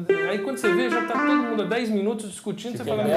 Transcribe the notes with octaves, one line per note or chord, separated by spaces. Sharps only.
G4
F4
E4
C4
D4